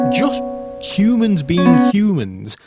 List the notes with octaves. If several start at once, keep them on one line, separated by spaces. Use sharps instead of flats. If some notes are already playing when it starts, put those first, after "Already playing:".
Already playing: B3 C#4
C#4
B3
C#4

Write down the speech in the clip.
just humans being humans